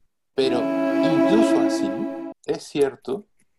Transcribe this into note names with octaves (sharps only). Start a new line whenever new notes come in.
C#4 E4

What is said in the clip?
Pero incluso así, es cierto